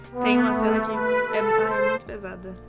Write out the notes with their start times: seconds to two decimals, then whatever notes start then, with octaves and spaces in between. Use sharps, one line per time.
0.12 B3
0.49 A3
0.91 B4
1.27 A4
1.62 C5